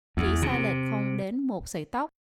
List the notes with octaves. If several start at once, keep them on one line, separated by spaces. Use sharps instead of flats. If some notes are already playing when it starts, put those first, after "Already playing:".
E2
C3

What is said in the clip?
chỉ sai lệch không đến một sợi tóc.